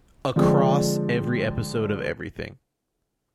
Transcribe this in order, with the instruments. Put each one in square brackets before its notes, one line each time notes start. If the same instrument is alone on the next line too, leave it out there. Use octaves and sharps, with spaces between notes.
[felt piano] D3 F3 G#3 C4 D4